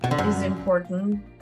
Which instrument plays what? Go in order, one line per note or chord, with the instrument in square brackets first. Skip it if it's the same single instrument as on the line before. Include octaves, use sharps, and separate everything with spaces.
[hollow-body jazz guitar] B2
D3
F#2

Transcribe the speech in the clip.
is important.